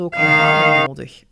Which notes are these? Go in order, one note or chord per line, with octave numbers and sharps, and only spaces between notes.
D#3 F5